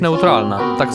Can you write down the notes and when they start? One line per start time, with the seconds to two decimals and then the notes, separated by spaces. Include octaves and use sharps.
0.12 C#4 F4
0.34 C4
0.57 B3 C4 F#4 A#4 B4 G5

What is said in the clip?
neutralna, tak